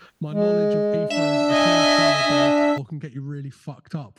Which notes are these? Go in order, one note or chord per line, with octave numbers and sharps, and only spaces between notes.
G#3
D4 E5
D#5 G#5
D4